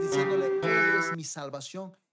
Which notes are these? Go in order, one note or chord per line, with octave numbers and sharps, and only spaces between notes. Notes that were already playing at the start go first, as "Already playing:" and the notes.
Already playing: G4
C#3
E3